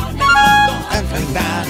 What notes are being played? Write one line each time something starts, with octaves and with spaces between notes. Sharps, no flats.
C#6
F6
G#5